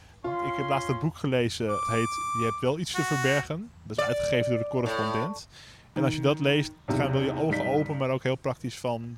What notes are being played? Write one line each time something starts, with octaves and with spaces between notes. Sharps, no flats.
C#4 F4 C6
D6
F#4
D5
A2
D#3
B1 E2 C3
B1 G2 D#4 B6